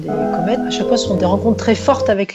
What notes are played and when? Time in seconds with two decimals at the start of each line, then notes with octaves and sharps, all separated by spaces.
0.08 G#3 B3 E4 G#4 E5 F#5
0.22 G5
0.33 E5 F#5
0.57 E5 F#5
0.81 A#4 C5
1.05 F#2 D#3 G#3
1.94 C5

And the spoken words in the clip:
des comètes. À chaque fois, ce sont des rencontres très fortes avec